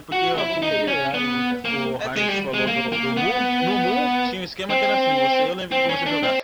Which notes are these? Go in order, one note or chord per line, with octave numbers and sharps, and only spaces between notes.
F#4
E4
D#4
C#4
B3
A#3
G#3
G3
G#3
A#3
A#3
B3
C4
C4
C#4
D4
C4